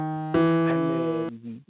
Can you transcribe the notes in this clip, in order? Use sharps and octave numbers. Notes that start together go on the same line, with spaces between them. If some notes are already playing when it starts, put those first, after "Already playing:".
Already playing: D#3
E3